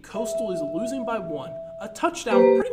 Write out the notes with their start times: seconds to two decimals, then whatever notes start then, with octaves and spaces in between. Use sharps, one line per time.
0.15 E5
2.31 A#3 G4 B4 C5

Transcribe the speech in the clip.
Coastal is losing by one. A touchdown pretty